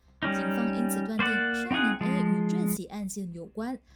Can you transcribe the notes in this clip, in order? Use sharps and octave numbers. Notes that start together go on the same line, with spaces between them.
G3 C#4 D#4
A#3 C5 D5 F#5
C4 D#4 F4 G#4 F#5
F3 G#3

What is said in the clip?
警方因此断定少年 A 与这起案件有关，